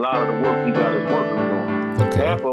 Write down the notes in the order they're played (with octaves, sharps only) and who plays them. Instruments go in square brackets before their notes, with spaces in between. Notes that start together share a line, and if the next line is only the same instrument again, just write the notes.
[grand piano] D3 C4 A4
D3 C4 A4
E3 A3 D4
E3 A3 D4
A2 G3 D4
A2 G3 D4
G3 C4 A4